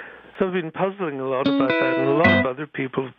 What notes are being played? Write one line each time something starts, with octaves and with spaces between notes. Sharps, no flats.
C#4
E4 B4
G2 B3 B4 C5 E5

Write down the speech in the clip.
So I've been puzzling a lot about that, and a lot of other people have